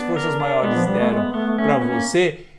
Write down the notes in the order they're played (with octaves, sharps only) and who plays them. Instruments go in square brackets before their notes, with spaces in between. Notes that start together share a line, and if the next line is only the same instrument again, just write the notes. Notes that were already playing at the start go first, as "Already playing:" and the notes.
Already playing: [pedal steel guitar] B3 D4
A#4
D4
[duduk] G#3 [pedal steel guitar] B3
[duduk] F3
[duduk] G3 [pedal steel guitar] B3
[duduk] A3
[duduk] G#3 [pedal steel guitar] B3
[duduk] A3 [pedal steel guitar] B3
[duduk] A3
[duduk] A3 [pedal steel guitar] C#4
[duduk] B3
[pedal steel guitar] C#4
[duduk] A#3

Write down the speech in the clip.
forças maiores deram para você